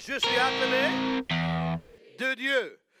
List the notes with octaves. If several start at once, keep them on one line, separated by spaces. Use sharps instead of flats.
C4 A#4
E2